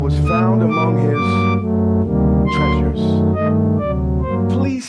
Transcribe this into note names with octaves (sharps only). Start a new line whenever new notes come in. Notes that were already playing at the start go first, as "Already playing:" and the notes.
Already playing: D#2 D3
A#2 A3 D#6
A#2 F#3 A#3 D6
G2 F#3 A#3 D6
F#2 F#3 A3
D2 C3 D#3 G3 A#3
D2 D3 F#3 A#3 C6
F#2 D#3 F#3 A3
G2 D#3 A3 D#5
D2 C3 F#3 D5
G2 F#3 A#3 C5